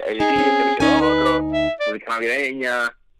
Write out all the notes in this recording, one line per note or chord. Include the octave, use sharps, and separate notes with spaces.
D#4 G#4
C4 C#4
D2 C#4 D#4 G#5
B4
E5
D5